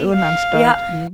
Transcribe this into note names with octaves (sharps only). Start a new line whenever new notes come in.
F5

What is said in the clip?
Ja, Irrenanstalt. Mhm.